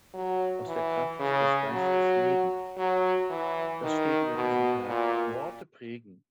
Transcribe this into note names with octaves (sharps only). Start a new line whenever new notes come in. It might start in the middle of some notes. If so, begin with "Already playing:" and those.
F#3
E3
C#3
F#3
F#3
E3
D#3
B2
A#2